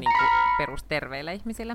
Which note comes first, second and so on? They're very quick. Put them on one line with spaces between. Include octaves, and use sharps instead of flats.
A#5 C#7 B5 F6